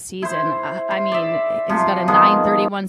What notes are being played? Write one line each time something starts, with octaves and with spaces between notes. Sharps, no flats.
E4 C5
C6
D5 E5
C3 F3
D#3 F3 G#3 B3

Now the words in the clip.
season. Uh, I mean, he's got a 931